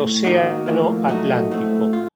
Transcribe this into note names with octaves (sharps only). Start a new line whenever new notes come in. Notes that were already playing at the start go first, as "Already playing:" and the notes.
Already playing: A2
D#3 A#3 D#4 F#4
A2 F3 A#3
F#3 A3 D#4 F#4
A2 A3 C4
F4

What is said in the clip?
océano Atlántico.